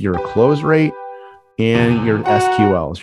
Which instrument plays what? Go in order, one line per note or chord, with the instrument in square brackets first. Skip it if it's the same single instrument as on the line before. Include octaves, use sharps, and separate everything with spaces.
[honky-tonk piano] G4 B4
E2 C3 D#7
[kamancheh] F#4 [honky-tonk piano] F#5 A#5